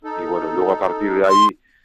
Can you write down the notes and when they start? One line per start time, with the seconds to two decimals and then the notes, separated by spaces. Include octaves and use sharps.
0.04 D#4 A4
1.29 C6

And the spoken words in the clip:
y, bueno, y luego a partir de ahí